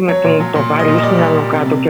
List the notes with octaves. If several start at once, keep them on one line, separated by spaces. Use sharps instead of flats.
F#3 C#5
A#2
F#3
A#2
G3
D#5
A#2
D#5
G3 D5
A#2
G3
C3
C3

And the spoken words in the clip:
με τον το βάλει στην άλλο κάτω και